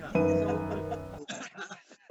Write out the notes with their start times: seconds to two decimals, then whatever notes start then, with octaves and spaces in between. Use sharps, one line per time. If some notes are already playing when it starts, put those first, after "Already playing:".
0.15 F#2 D#3 B4 E5 D#7